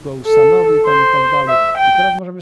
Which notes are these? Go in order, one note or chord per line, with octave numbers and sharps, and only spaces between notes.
A4
C5
E5
G5